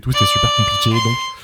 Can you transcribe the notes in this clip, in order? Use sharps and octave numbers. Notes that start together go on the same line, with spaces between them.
D5
C6